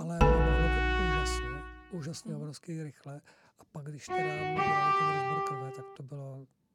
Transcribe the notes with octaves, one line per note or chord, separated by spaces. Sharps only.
A#1 D3 D#4 F#4 A4 G#5
F#4
G4